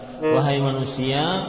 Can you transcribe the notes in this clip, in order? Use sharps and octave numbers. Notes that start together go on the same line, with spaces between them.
D#3